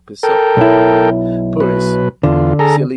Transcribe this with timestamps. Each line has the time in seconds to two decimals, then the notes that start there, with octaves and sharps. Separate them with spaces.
0.23 A4 A#4 G5
0.57 B1 E4
1.60 B2 F#3 B4
2.23 E2 D3 F4
2.59 G#4 A4 A#5